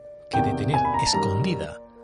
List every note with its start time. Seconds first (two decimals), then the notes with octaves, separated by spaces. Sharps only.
0.33 E2 C3 D#3 G5
0.74 G#5
0.85 B5
0.94 A#5
1.06 A5
1.13 F#2 D#3 G3 A#5